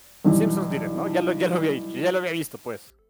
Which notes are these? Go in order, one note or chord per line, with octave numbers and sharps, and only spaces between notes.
B1 G2 E3